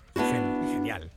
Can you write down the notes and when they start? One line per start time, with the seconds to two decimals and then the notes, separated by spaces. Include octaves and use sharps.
0.16 B3 D4 E4 F#4